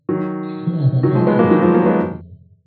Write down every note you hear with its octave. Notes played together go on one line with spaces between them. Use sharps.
D#3 F#3
D#3 F#3
F3 G#3
G#3 B3
F#3 A#3
D#3 F#3
F3 G#3
F#3 A#3
G#3 B3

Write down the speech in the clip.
shu narsani aytishni durustmas degan ekan